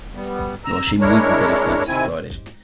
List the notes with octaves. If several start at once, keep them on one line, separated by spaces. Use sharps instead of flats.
G3 B3
A#5 E6
G#3 D4 E4 A#4 C#5
C3 D#3 C4 E4 G#5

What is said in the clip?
Eu achei muito interessante essa história